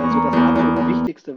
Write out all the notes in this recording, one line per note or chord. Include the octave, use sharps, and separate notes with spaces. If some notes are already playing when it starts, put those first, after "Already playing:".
Already playing: E2 C#6
A#3
E2
E2
E2